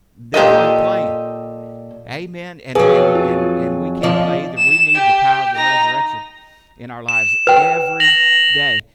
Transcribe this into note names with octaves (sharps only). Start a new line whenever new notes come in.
A#2 G4 A4 B4 D#5
F2 F#3 G#4 B4 G#5
F4
F3 D5 D#5
E7
G4
D#4 A#5
E7
B4 G5
A#6 F7 F#7